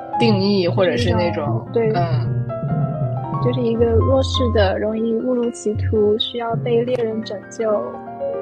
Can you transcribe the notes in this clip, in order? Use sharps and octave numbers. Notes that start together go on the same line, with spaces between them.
B2
A#2
A#2
F#2
G#2
A#2
C#3
B2
A#2
B2
C#3
D#3
C#3
B2
C#3
B2
F2
F#2
F2
F#2
C#3